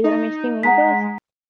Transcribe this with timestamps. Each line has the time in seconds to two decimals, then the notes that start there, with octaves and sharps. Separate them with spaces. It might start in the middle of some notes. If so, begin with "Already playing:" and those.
0.04 D#4
0.63 G#3 F#5 A#5 B6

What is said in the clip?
Geralmente tem muitos